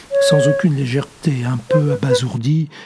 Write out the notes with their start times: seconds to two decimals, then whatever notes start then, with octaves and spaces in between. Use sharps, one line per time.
0.11 C#5
1.69 C5
1.88 B4
2.09 B4